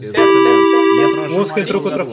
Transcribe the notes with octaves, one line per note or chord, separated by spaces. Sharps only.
E4 G4